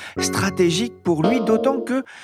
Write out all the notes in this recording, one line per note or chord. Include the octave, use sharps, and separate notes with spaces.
F#2 C#3 F#4 C7
A3 A#3 C#4 D#4 F4